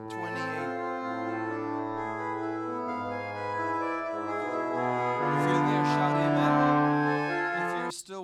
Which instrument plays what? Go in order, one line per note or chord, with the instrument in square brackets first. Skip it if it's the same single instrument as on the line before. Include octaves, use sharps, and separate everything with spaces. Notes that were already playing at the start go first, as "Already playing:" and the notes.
Already playing: [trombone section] A2
[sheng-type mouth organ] A4
C4
F4
C4
[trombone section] A2 [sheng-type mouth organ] F4
[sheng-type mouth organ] A4
D4
A3
G#4
B4
E4
B3
[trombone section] G#2 [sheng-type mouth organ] F5
[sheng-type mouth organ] G#5
B4
E4
D5
E4
[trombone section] G#2
[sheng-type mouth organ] G#4
[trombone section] B2
[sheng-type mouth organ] E4
[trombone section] B2 [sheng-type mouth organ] G#4
[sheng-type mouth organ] B3
[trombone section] D3 [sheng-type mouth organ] F4
[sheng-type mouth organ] B3
B4
E5
E4
C4
C5
G#5
A4
F4
[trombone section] F3 [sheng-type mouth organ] A4
[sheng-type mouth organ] B3